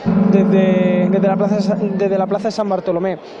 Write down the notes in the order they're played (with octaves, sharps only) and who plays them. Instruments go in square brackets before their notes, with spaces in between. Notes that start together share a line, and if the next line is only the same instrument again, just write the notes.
[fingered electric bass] F3 G3 A3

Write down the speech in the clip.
desde, desde, la plaza, desde la plaza de San Bartolomé.